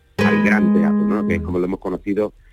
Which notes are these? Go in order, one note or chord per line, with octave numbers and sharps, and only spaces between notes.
G#3 B4